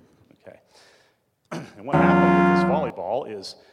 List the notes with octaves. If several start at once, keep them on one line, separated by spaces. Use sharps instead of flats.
E2 F#3 C#4 F4